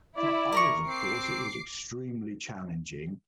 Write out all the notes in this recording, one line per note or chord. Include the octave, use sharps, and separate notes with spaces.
E4 D5
A#4 A#5 C#6
C4 D6 C7